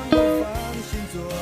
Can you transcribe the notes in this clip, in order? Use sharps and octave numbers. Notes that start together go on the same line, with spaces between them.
D#4 B4 D#5